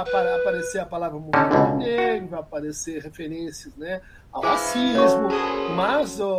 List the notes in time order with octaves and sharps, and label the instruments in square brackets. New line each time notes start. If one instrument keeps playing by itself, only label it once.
[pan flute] B4
[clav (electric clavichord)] D3 C#4 D#4 G4
C#2 B2 D3
F#4
[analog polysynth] E4 [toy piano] G#4 C5 G#5 [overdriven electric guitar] B4 F5
[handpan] C#4 F#4 A4 [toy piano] C#5 C#6
[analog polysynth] G#4 D#6 [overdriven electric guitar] A#4 C5 [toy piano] A5